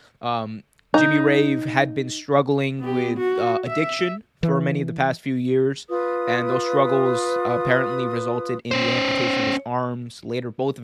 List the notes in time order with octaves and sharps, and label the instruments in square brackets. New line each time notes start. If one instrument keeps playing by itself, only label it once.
[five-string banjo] D#4
[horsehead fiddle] B3 G4
F#4
E5
[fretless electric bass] E3
[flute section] F4 B4 D#6
[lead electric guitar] C#4 C5